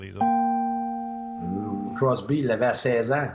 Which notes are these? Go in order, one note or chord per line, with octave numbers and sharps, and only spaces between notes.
A#3 G5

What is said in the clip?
les autres. Crosby, il l'avait à 16 ans.